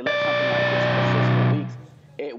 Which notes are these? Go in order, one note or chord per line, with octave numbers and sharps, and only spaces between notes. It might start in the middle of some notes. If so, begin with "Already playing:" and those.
B1 D5